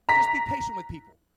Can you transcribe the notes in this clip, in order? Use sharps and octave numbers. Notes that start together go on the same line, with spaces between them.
A#5 B6